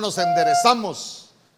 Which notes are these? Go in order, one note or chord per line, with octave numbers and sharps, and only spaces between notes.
F5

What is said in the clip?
nos enderezamos